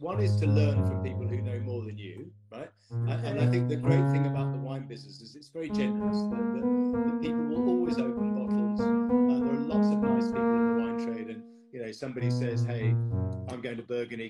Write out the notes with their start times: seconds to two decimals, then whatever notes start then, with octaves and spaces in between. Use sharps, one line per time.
0.13 G#2
0.44 G#2
0.75 F#2
1.06 G#2
2.91 A#2
3.38 B2
3.84 C#3
5.70 G#3
6.00 G#3
6.31 A#3
6.62 B3
6.93 A#3
7.24 A#3
7.55 B3
7.86 A#3
8.17 G#3
8.47 G#3
8.79 A#3
9.09 B3
9.41 A#3
9.71 G#3
10.02 A#3
10.33 A#3
12.19 B2
12.50 A#2
12.81 A#2
13.12 F#2